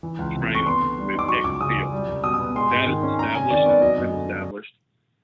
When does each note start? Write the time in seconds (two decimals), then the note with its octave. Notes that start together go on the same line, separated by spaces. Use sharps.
0.03 E3
0.19 C#2
0.35 C3
0.51 A3 C#6
0.66 B3 C6
0.82 D3
0.98 G3
1.13 D#4
1.19 D6
1.28 F#3 C#6
1.44 C#2 D6
1.60 C#3 D#6
1.77 C#2
1.92 G3
2.08 C2
2.24 B2 D#6
2.34 D#6
2.39 B3
2.56 G#3 C6
2.71 G#2
2.87 D#3
3.03 C#4
3.18 G#3 A#5
3.35 C3 G#5
3.50 D#3 D5
3.66 B3 D5
3.81 F#3 D#5
3.98 F#2
4.14 D3